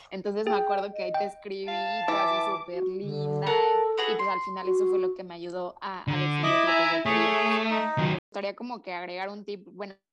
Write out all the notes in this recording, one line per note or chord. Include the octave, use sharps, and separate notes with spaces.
G#4 G5
D#5
G5
F5 A5
E3 E5 D6
F#4
D3
A4 A#4 F#5 A5
B3 F#4 G#4
C6
F#4
D3
E4 D#5 D6
E5 G#5 A#5
A3 G#4 C#5
D#4
D#3 F#3